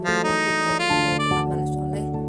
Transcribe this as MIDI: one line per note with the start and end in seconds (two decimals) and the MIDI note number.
0.05 0.19 53
0.23 0.77 63
0.79 1.15 65
1.19 1.40 74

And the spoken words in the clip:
lakukan yaitu amal soleh